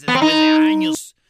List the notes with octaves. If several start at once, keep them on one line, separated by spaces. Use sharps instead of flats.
B3
C4
D#4